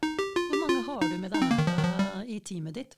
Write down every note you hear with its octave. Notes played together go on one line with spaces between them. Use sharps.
D#4
G4
F4
G4
F4
D#4
D#4
C4
A#3
D#3
F3
D#3
F3
G3